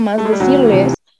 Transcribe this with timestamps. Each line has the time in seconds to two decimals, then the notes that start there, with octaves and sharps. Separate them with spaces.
0.18 A3
0.25 G#3
0.32 G3
0.40 D2 F#3
0.64 E3
0.72 C3 F3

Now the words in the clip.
más decirles,